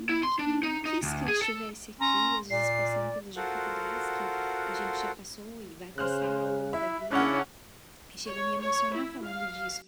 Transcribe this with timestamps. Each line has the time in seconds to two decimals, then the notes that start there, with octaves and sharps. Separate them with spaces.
0.09 E4
0.23 C6
0.39 D4
0.63 D#4
0.85 D#4
1.03 D2
1.28 G#4
1.42 A4
2.00 C#4 A#5 C6
2.50 A#2 D5 C7
3.36 F4 F#4 A4 A#4 C5 F#5
5.98 C#3 C5 F6 F#6
6.73 E4 E5
7.11 C#3 C#4 D4 E4 F#5 F6 F#6
8.29 C#5
8.61 C#5
8.93 E4
9.24 F5